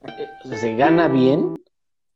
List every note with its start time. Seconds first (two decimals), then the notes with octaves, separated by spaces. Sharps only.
0.08 G5
0.52 A4
0.84 E3 G4 A5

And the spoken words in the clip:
eh, o sea, se gana bien,